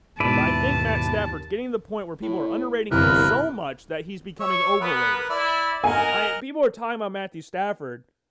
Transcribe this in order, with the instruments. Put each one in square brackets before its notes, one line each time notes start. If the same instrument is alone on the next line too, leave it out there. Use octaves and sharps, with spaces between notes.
[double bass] D#2 [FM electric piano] G#2 B2 [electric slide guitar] E4 B4 D5 [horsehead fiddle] A5
[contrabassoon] A2
[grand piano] G1 C3 [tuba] C2 [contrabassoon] E3 [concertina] A#4 B4
[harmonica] C#5 E5 [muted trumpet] C#6
[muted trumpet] B3 [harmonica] A#4 B4
[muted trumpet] E4 [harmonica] D5 E5
[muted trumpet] A#4 [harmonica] D#5 F#5 [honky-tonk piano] G#5